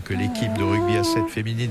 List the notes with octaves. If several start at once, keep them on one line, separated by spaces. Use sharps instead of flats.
B3
A3
E4
F4
E4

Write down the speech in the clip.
que l'équipe de rugby à 7 féminine